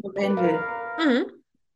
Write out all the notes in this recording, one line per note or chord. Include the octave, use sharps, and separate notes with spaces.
D5
B4
A#4
F5
A#4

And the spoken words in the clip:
Lavendel. Mhm.